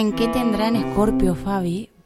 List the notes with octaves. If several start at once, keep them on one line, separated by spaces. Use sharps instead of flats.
E3 C4
A#3
B3
C3 C#4
C4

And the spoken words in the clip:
en qué tendrá en Scorpio Fabi